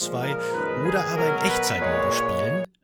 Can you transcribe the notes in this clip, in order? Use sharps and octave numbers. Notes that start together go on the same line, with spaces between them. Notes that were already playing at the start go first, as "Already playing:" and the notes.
Already playing: A#2 F3 G#3
A#4
F#2 D#3 G#3 B4
G#4
B2 F#3 A#4
B4
A#2 G#3 C#5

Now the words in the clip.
2, oder aber im Echtzeitmodus spielen.